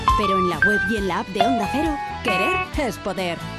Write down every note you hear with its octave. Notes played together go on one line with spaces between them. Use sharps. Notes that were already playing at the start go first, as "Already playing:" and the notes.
C6
D6
G6
F5
G#5
F#4